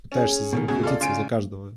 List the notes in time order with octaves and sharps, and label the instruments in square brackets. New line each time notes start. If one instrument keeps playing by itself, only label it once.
[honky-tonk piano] C#4 G#4
[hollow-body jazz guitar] B2 D3 D#3
[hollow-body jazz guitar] C#2 B2 G#4 [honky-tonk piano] F#2
[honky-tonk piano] F4 A4 D5
[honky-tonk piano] C#3 G#5 D7 [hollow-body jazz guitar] F4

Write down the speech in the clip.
пытаешься за, ухватиться за каждого.